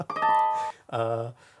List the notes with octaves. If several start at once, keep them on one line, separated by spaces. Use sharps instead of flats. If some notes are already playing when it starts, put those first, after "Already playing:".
D6
D#5
A5
B5